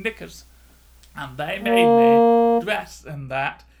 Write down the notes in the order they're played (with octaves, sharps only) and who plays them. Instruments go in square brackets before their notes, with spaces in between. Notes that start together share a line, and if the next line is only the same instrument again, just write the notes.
[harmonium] A#3